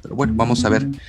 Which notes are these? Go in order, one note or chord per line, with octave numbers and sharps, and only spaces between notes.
D#2 A3
D3 A#3
F#2 B3
C4
C#3
C#4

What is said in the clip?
Pero bueno, vamos a ver